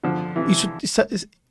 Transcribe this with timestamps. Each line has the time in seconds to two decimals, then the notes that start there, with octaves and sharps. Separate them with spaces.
0.04 D3 F3
0.36 C3 E3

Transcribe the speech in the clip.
Isso. isso é- é-